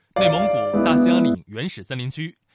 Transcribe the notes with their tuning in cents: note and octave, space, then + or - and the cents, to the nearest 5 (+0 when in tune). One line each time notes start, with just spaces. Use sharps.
D5 +0 F5 +0
G#3 +0 B3 +0 E4 +0